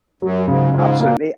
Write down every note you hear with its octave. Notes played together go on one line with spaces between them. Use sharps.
F#2 F#3
G#2 C#3
G#2 F4
A#2 A#3